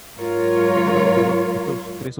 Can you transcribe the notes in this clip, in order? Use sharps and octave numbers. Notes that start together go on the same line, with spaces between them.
G#2 F#3 F4 A#4 C#5